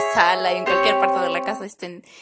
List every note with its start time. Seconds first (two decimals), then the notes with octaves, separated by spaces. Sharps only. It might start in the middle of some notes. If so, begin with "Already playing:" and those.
Already playing: G#4 C#5 E5
0.66 C4 G4 A#4 C#5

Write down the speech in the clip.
sala, en cualquier parte de la casa estén